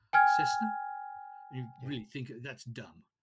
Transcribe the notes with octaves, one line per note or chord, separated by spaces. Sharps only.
G5 G#5 F6 G#6